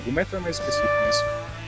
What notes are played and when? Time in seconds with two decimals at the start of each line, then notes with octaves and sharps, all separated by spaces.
0.50 D5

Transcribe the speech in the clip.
O metal é mais específico, mas